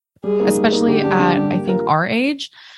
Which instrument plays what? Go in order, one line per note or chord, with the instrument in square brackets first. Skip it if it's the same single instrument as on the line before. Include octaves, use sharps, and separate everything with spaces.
[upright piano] G3 [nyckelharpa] G#4
[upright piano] A#3 D#4
G3
A#3 D#4
[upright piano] D3 [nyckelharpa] G4
[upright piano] G3 D4
D3
G3 D4
A#3
F4 A#4